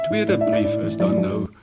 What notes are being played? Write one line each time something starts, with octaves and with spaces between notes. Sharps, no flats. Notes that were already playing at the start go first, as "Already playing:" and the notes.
Already playing: E5
A2
A2 D5
E5
A2
D5
A2
E3
F#2 D5
F#2